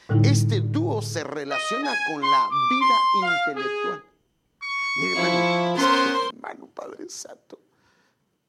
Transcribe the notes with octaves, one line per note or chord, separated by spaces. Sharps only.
A2 D3 G3 D#4 E4
D#5
G#5
C6
D6
C6
F5
G#4
C#6
F3 E4
B3 C#4 A#4 C5 C6